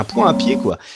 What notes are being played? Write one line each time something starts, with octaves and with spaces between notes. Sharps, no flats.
G3 A#3 C4 C#5